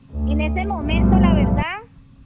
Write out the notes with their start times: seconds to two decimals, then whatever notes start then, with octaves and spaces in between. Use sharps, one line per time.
0.11 D2
0.79 F#1 B1 A2 F3 G3 A3